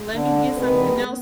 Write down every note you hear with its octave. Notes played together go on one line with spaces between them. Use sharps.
D3 D4
C3 D#3 G#3 B3